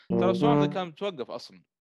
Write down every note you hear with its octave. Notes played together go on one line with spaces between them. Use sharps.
A#2 F#3
D3